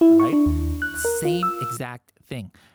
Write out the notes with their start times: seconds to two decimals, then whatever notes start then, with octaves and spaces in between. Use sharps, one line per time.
0.01 E4
0.20 C#6
0.32 D4
0.46 D#2
0.82 F#6
1.05 A#4
1.25 F4
1.43 E6